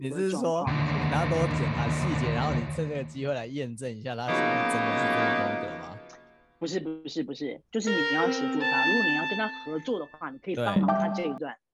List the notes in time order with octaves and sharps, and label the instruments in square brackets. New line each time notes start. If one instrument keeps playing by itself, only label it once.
[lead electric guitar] D#2 D3
[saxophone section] C#3 F3 F#3 A#3 B3 D#4
[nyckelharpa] A#4
C4
A5
[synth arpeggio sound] G3
E5 G5 A5 D6 G6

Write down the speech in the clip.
你是说请他多检查细节，然后你趁这个机会来验证一下他是不是真的是这个风格吗？不是不是不是，就是你要协助他。如果你要跟他合作的话，你可以帮忙他这一段，